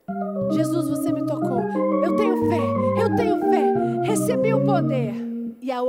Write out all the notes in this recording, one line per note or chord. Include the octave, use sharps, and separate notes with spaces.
G3 F5
D#5
C#5
C3
D#4 D#5
C#4
C3
G3 F4 F5
G#4 G#5
D#4 C5 C6
C#5 C#6
A#3 C#5 C#6
A#4 A#5
G#2 A#4 A#5
C#5 C#6
G3 C5 C6
G#4 G#5
D#4 G5
F4 F5
A#3 G4 G5
C3 F4 F5
F5
G3 D#4 D#5
C4 C5
C#3
C#4 C#5
A#3 D#4 D#5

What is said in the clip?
Jesus, você me tocou. Eu tenho fé, eu tenho fé. Recebi o poder. E,